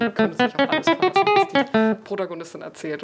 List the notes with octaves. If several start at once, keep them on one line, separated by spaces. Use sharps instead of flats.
A#3
A3
B3
C#4
D#4
E4
F#4
G4
G#4
G4
C#4
A3